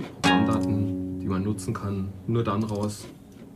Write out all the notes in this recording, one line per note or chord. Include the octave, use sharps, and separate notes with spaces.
F#2 G#5 A#5